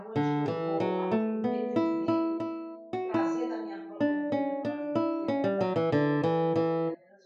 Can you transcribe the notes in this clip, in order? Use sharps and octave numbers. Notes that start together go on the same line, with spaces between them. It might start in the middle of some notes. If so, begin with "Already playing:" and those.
D3
E3
F#3
A3
B3
E4
E4
E4
F#4
E4
D4
C#4
D4
E4
C#4
G3
F#3
E3
D3
E3
E3